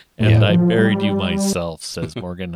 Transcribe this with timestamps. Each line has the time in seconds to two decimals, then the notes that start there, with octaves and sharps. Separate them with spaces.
0.20 A2
0.49 F3
0.77 G3